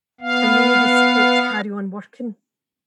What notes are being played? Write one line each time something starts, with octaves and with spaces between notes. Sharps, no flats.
B3 F5